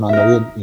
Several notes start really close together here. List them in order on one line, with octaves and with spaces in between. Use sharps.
E5 A#4 D#4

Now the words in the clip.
no andan bien, y